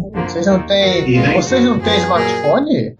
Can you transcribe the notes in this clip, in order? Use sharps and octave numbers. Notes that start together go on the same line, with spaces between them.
F#2 D3 F3 A#3
D#2 D#3 A#3
F#2 D#3 F#3 A#3 F#4
A#2 F3 G#3 B3 F4
F#2 D3 F#3 F#4
F#2 F3 B3 G#4
A#2 F#3 A#3 G#4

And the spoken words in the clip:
Vocês não têm. Vocês não têm smartphone?